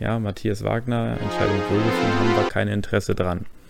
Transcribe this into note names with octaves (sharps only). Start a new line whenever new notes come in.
F3 D#4 G#4
B3 C4 F4 A4 C5
F4 G4 F#5 B5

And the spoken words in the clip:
Ja? Matthias Wagner, Entscheidung Wohlbefinden, haben wir kein Interesse dran.